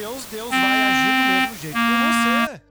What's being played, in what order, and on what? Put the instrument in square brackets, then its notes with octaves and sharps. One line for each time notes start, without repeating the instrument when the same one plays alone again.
[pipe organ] C4
A#3